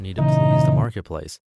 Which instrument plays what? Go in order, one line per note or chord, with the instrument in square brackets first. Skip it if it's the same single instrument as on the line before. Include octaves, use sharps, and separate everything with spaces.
[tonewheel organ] A#2 C#3 E3 [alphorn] D#4